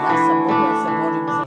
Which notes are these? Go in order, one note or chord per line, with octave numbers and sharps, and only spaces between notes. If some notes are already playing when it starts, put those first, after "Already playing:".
Already playing: A3 D4 E4 F#4
E3
A3 D4
E3
D4